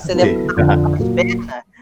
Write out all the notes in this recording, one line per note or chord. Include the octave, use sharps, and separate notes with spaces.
F#3 B3 E4 A4
F2 D3 F3
A#2 F#3 A#3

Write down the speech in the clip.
você levantar as pernas,